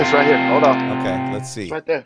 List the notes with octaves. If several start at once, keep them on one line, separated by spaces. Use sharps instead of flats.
C3 F4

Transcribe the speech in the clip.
it's right here. Hold on, Okay. Let's it's see. right there.